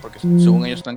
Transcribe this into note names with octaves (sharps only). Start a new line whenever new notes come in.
F3